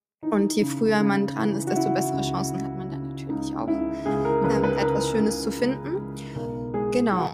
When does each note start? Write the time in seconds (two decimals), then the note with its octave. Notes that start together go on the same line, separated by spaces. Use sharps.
0.23 E3 D#4
0.61 C#3
1.00 C#3
1.38 E3
1.67 F#4
1.76 C#3 E4
2.14 C#2
2.53 C#2
2.91 C#3
3.29 C#2 D#4
3.68 C#2 E4
4.06 C#2 G#4
4.25 A#4
4.44 C#2 B4
4.63 B4
4.76 A#4
4.82 C#3 B4
5.20 C#2
5.59 C#2
5.97 G#3
6.35 B1 A#4
6.74 G#3 G#4
7.12 F#4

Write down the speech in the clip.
Und je früher man dran ist, desto bessere Chancen hat man dann natürlich auch, mhm. ähm, etwas Schönes zu finden. Genau.